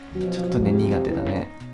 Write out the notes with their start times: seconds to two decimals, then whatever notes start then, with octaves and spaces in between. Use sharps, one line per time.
0.14 B2 F#3
0.26 F3
0.38 F3
0.50 F#3
0.62 C3 F3
1.09 C#3 E3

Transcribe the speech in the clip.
ちょっとね苦手だね。